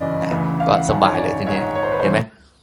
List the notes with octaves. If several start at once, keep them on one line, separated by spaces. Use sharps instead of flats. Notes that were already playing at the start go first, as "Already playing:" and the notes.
Already playing: G1 F#2 C#3 E3 D5 D#5
D2 C#3 E3
F5
F#5
G#1 F#2 D#3 F#5
C#5
D5
A#1 G#2 D#3 C#5
C#5
C5
B4
C#3 E3 C5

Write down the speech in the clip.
นะก็สบายเลยทีนี้เห็นไหม